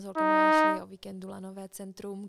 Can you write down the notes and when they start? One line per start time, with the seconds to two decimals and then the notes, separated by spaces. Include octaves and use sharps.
0.17 D#4